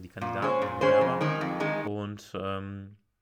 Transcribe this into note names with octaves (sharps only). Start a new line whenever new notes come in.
A#2
G#3 C#4 G#4 C5
A#2
G#3 C#4 G#4 C5
F2
D#3 G#3 D#4
F2
D#3 G#3 D#4